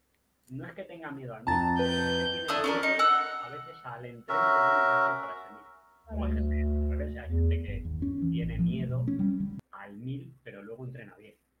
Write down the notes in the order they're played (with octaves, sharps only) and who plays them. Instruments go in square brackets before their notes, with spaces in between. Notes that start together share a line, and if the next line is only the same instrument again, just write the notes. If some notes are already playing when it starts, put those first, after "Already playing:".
[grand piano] F2 [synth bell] A5 A#5 A6
[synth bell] B4 [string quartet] G6
[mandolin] A3 D4 E4 D#6
C#4 D4 A#4
D#4
F#5 E6 F#6
[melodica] C#4 F#4 A#4 E5
[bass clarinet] D2
E2
[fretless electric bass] G1
D#2
C#4
E3
A1
F3
A3
B2
C#4
G3
D3